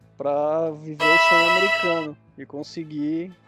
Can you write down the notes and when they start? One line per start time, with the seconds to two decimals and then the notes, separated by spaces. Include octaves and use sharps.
1.00 E5 B5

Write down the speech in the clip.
pra viver o sonho americano e conseguir